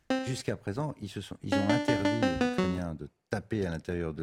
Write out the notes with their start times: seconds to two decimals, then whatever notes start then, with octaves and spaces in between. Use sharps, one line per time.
0.10 C4
1.52 C#4
1.69 D4
1.88 D4
2.05 D4
2.23 C4
2.41 B3
2.58 F#3